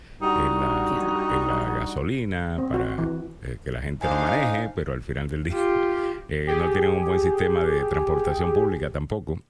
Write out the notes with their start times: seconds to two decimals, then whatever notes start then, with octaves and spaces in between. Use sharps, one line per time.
0.21 G3 D4 D#4 F#4
2.58 C4
2.74 F#4
2.98 E3
4.01 D4 D#4 C5 F5 G#5
5.53 F4 G4
6.47 G4 G#4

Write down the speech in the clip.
en la, en la gasolina para eh, que la gente no maneje, pero al final del día eh, no tienen un buen sistema de transportación pública tampoco.